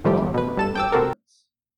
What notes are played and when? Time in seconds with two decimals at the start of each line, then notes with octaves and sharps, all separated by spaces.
0.04 A2 D#3 F3 G3 A3 G4
0.17 G1 E2
0.34 B2 B4
0.57 G2 A4 E7
0.75 G5 D6 E6
0.92 C3 C4 F#4 A4 A#4